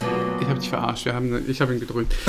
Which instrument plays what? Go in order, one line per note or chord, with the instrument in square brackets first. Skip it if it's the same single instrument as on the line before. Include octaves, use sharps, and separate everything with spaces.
[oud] A#2 F#3 B3